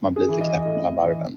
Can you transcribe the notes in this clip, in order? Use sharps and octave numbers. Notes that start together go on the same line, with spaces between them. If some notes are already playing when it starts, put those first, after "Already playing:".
G#4
E3
D#5
A2
E3